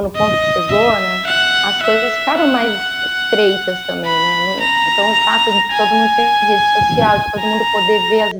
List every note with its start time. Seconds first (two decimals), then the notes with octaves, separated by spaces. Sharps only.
0.16 D#5
0.71 E5
1.27 F#5
1.82 E5
2.39 F#5
4.05 B5
4.60 A#5
5.72 G#5
7.40 A#5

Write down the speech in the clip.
no ponto que chegou, né, as coisas ficaram mais estreitas também, né? Então, o fato de todo mundo ter rede social, de todo mundo poder ver as